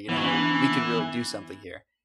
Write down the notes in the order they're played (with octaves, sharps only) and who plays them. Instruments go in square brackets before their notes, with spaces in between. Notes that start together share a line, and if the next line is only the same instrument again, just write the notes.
[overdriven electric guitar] E3 [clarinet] B3
[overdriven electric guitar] F#3
[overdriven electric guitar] E3 [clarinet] C#4
[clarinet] D4
C#4
B3